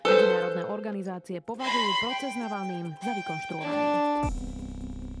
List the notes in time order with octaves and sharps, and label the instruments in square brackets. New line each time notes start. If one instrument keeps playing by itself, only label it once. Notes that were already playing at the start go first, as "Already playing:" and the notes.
[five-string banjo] A4 B4 C5
[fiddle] B5 C6
G5
G5
D4